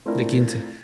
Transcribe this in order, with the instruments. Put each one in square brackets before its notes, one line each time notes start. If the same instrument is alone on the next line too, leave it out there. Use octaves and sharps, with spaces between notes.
[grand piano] A3 C4 D4 E4 F4 A#4